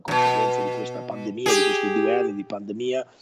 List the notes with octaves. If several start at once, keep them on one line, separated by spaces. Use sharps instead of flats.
F2 B2
G4 G#4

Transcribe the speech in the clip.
conseguenze di questa pandemia, di questi due anni di pandemia,